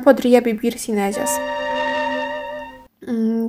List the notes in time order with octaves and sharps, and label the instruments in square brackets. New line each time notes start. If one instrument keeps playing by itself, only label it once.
[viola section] C4 A#5 [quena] D5